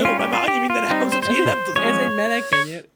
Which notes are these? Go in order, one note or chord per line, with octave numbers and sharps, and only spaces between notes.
G3 C#4 F4
G4
F4
G4
F4
G3 C4 D#4
C5
C5
F3 G#3 C#4 C#5
C#5